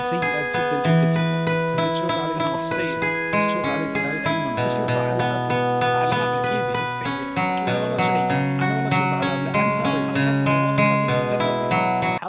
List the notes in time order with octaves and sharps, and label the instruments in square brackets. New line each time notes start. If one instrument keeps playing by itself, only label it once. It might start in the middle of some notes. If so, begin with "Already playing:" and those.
Already playing: [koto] B3
G#4
B3
E3
B4
B4
E4
E4
E4
B4
G#4
G#3
C#4
G#4
E4
B2
B2
B3
B3
B3
B3
B4
B4
C#4
F#3
B2
F#3
C#3
F#4
F#3
C#4
G#3
C#4
C#3
G#3
G#3
B2
E4
F#3
F#3